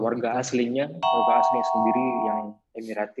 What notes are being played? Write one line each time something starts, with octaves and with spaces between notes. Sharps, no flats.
E5 F#5 G5 A#5 C#6